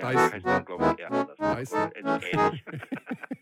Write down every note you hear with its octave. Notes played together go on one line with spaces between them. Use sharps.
E3 B3 F#4 A4
F#2 C#3 F#3 B3 F#4
D#2 D#3 G#3 B3 E4
B2 A3 C#4
D#2 C#3 G#3 D#4
E3 G#3 D#4 A4
E3 A3 C#4
F#2 D#3 G#3 D#4 G#4